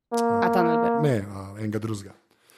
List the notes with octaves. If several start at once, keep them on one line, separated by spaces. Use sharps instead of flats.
A#3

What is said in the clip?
A Tunnel Bear. ne, uh, enega drugega.